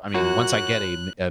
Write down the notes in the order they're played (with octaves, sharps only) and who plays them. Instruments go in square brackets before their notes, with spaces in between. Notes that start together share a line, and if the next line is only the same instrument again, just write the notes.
[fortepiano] F#2 [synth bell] F4 C#5 [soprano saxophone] F#4 [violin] F#6